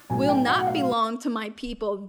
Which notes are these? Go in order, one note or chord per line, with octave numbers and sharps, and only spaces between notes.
B1 A2 F#3 G#5
G5
F#5
F5